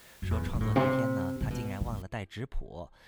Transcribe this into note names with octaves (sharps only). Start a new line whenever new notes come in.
F#2
E2
F#2
B2
A2
C3
C3
B2
B2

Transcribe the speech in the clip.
说创作那天呢，他竟然忘了带纸谱，